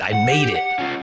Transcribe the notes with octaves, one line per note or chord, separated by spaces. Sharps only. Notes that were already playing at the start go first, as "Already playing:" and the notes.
F#5
G4
F#5
C#4 F4